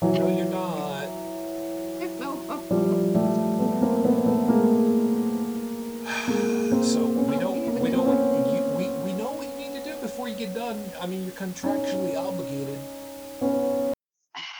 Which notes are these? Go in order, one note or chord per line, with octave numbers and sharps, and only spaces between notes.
E3 F#3
F3 G3
G3 A3
A3 B3
A#3 C4
A3 B3
A3 B3
G#3 A#3
G#3 A#3
A#3 C4
B3 C#4
A#3
B3
C4
B3 C#4
C#4 D#4
B3 C#4